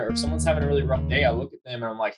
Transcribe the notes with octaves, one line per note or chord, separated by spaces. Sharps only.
D#2 A#3
D#2
C#3
D#2
C#3
D#2
F2
F2